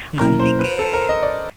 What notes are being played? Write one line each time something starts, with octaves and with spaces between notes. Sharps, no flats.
B2 F#3 A#3 C#4 E4 A#4
C5
B4
A4
A#4
D#5
D5